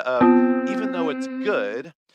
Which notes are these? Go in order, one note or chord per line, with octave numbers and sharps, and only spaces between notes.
B3 C4 F4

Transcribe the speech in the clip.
of even though it's good,